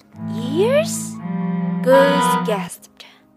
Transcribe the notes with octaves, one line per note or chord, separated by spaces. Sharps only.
A2 E3
F3 G3
F3 F#3 B3 A#4 B5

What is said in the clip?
Ears? Goose gasped.